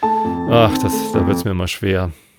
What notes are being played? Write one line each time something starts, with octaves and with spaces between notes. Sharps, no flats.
A3 A5
F2
D#3
C4
A3
F2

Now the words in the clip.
Ach, das, da wird es mir immer schwer.